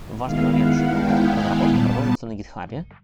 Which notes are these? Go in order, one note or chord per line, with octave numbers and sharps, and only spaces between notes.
D#3 G#3 B3 E4 F5
F#5
G5
G#5
A#2 G3 B3 A5